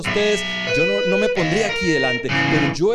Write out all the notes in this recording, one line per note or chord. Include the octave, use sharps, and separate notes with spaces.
B1 E5
B4
D#5 F5
A#4
C#3 E3